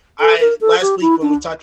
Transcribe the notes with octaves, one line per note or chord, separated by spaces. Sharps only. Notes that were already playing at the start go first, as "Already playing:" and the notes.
A4
A#4
A4
G4
E4
D4